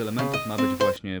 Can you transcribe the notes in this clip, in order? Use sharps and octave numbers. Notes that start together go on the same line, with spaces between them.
C#3
D#5
C4
C5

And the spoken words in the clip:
elementów ma być właśnie